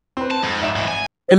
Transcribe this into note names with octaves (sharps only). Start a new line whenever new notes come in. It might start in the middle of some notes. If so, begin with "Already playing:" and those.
C4 B4
A5
F2 G#2
G#1 E5 E7
G#2 E3
G#5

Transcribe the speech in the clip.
And